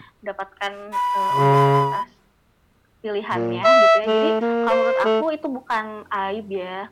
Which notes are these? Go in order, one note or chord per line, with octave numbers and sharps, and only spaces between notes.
B5
C#3
A#2
E5
A3
A#3
C5
A3